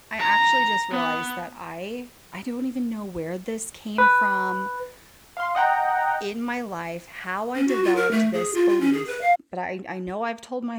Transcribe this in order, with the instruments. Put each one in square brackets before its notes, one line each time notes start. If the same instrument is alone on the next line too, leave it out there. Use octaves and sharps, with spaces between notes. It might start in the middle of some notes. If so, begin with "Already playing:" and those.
[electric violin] A#5
B3
[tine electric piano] B4
[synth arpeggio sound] F5 C6
D#5 F#5 G5 A#5
[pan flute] C#4
F#4
F4
A#4
A3
G#4
F4
F4
C#4
G#4
B4
F5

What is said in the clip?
I actually just realized that I I don't even know where this came from in my life, how I developed this belief, but I, I know I've told my